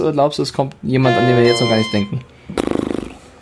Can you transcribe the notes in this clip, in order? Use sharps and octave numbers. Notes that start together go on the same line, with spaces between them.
A#2 F4
C6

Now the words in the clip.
Oder glaubst du, es kommt jemand, an den wir jetzt noch gar nicht denken?